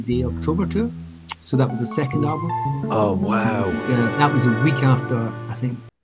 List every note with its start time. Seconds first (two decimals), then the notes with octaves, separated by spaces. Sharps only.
0.12 E2
1.53 A3
1.70 F#5
1.91 C#6
2.13 A#2
2.29 C6
2.49 A5
2.65 C#3
2.83 A3
3.02 G3
3.23 G#3
3.60 G1 A#2 D4 F#4 G#5